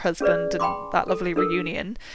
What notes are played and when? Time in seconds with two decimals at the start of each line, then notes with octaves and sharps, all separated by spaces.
0.20 C#4 G#4 B4 D5
0.60 G5 G#5 B5 C6 D6
1.08 A4
1.36 D4 A4 A#4